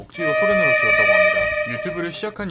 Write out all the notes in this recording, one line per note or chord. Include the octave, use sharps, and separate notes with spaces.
D5 D#5